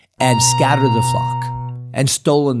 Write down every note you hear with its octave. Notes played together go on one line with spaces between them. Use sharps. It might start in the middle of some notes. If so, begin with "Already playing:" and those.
B2 A#5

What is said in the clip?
and scattered the flock and stolen